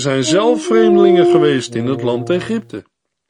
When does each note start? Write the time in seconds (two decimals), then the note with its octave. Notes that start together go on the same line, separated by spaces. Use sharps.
0.24 D#4
0.66 F4
1.69 A#2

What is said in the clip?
zijn zelf vreemdelingen geweest in het land Egypte.